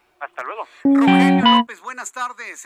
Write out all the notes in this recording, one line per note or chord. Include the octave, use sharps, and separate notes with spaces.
C#4
F#3 G5
A#3 B5